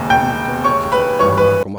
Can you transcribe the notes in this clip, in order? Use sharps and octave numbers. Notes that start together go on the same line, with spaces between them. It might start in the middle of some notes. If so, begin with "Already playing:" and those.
Already playing: E1 D#2 C#3 G#3
G5 G6
C#5 C#6
B4 B5
G#1 G2 E3 C#5 C#6
B4 B5